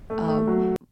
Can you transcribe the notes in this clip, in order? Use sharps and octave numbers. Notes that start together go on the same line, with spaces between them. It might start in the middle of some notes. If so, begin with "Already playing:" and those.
A3
A3
F#3